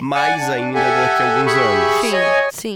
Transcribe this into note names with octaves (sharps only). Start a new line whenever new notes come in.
D5 F#5 G#5
D4
G4 A4 E5 F#5 G#5
G4 G#4 E5 B5 C#6
C#5 D#5 G#5